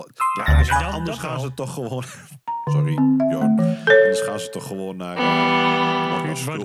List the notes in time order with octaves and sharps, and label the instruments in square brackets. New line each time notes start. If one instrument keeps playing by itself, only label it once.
[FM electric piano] C6 D#6 E6
D2 A6 A#6
G#5 B5 F#6 G6
[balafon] A#5
D3
C4
E5
A3
E3
A4 C#5
[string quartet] E3 G3 B3